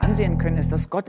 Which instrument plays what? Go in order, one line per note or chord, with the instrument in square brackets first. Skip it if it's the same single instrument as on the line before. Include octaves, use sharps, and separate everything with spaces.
[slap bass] E1